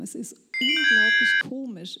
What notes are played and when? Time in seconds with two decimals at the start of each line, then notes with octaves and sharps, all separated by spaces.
0.54 C7
0.61 F#7
0.69 D7
0.76 G6
0.84 G#6